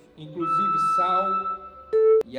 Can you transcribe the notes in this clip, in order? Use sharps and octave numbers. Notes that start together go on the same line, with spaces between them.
E6
A4